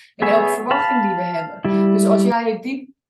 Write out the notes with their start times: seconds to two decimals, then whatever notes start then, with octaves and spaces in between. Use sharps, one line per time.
0.22 B3 G#4 C#5 E5
0.71 F5 A5 B5
1.65 G3 E4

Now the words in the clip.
En elke verwachting die we hebben. Dus als jij diep